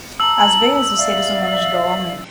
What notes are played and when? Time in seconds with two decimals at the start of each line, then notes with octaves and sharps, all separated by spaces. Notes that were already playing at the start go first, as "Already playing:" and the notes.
0.20 A5 A#5 E6 F#7
0.97 D5 E5 F5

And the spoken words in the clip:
Às vezes os seres humanos dormem.